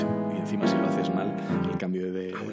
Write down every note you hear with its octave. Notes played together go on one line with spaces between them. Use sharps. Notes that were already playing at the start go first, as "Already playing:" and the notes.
Already playing: A2 E3 G#3 B3 D#4
E3 G3 A#3 C#4 F4
F2 D3 G3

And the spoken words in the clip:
y encima si lo haces mal, el cambio de,